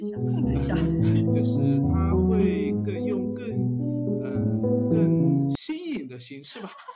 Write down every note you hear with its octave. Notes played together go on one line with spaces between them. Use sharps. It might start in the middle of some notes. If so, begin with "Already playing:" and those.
Already playing: G#3
B2
C#2
E3
A2
B3
C#3
E2
F#3
G#3
G#2
B3
G#3
B2
D4
G#3
A2
B3
E3
C#3